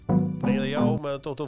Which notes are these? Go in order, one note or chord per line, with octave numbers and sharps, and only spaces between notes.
G#2 D#3 F#3 B3
C#3 G#3 B3
B2 G#3 B3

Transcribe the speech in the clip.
neyða já með Dr.